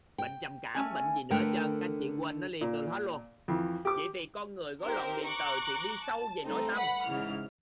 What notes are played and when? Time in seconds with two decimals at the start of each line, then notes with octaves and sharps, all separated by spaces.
0.18 G5
0.75 A3 C#4 G#5
1.30 D3 A3 A#4 B4 G5
2.61 A#2
3.48 F2 E3
3.85 G4 D6
4.83 C4 D#4 G4 A#4 C5
5.24 A#5 C#6 D6 F#6
6.03 A5
6.45 G3 A3 C4 D#4 A4
6.75 B4 F#5 B5
7.05 G#2 C#3 E3 F6